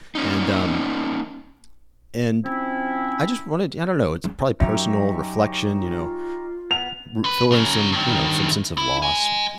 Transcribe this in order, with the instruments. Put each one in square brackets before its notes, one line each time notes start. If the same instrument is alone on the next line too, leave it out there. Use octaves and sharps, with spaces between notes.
[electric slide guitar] A#3 C#4 D#4
[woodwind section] F3 C4 C#4 E4
[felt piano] F#2 E5 [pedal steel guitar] D#4 G4 C#5
[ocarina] F4
[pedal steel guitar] B3 [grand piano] F7
[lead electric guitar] D3 B4
C#3 F#3
G2 D#3
E4
D#5 G#5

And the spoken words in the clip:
and um, and I just wanted I don't know it's probably personal reflection, you know, feeling some you know some sense of loss